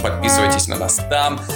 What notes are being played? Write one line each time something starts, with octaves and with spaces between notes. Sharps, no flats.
C#4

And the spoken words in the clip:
Подписывайтесь на нас там.